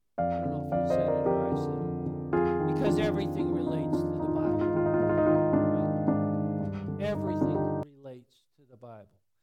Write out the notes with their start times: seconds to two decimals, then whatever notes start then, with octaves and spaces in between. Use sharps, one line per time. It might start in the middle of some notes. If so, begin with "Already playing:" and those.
0.18 F2 D5 F5
0.45 D3
0.72 F2 D5 F5
0.90 C5 D#5
0.98 D3
1.08 A#4 D5
1.25 F2 G4 A#4
1.52 D3
1.79 F2
2.06 D3
2.33 F2 F4 G#4
2.60 D#3
2.86 F2 D4 F4
3.13 D#3
3.39 F2 D4 F4
3.52 D4
3.66 D#3 D#4
3.80 D#4
3.93 F2 D4 F4
4.19 D#3 D#4
4.28 F4
4.36 D#4
4.45 G#2 F4
4.53 D#4
4.61 F4
4.69 D#4
4.74 D#3 F4
4.86 D#4
4.94 F4
5.00 G#2 D#4
5.09 F4
5.18 D#4
5.26 D#3 F4
5.35 D#4
5.53 G#2 D4
5.81 D#3
6.07 G#2 D4
6.33 D#3
6.61 G2
6.88 D3
7.15 G2 D#4
7.27 D#4
7.41 D3 D4 F4
7.55 D#4 G4